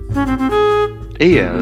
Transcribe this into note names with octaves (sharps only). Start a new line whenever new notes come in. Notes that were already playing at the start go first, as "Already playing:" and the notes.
C#4
C4
C4
G#4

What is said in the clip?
Iya Hmm.